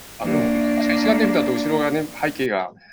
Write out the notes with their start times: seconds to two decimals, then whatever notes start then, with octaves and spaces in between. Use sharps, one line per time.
0.23 A#3 D4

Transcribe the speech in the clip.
あの、うんまあ確かに一眼レフだと後ろがね、背景が